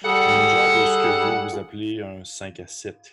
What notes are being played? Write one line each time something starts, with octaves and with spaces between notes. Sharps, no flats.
G3 G#4 A4 F#5